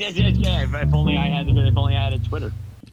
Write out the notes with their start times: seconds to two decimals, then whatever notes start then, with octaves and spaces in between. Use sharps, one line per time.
0.19 C#2 A#2 F#3
0.82 D2
1.05 C#3 E3 G3 D4
1.47 C2 F#2 A#2